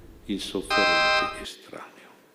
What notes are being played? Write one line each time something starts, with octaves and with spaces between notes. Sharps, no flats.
G4 D#5 G5 C6 D#6 E6